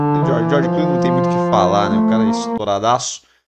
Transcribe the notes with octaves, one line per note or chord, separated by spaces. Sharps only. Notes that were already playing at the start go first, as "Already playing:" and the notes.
Already playing: D3
E3
F3
A3
A#3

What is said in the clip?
George, George Clooney não tem muito o que falar, né? O cara é estouradaço.